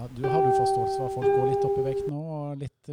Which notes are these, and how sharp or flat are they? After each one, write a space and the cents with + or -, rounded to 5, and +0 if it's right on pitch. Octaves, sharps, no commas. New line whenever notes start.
G4 -15
G4 +35